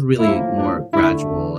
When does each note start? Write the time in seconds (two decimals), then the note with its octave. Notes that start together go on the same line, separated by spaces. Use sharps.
0.18 A2 F3 A#3 E4
0.55 D4
0.93 D3 A3 E4